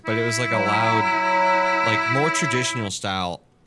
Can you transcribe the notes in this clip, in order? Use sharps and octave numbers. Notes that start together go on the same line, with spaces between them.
E4
F#3